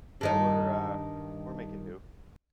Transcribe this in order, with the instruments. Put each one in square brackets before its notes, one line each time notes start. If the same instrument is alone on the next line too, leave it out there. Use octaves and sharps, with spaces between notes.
[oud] G2 D#3 D#4